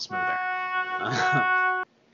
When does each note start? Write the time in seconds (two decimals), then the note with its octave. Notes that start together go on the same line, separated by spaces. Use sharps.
0.12 F#4
1.21 F#4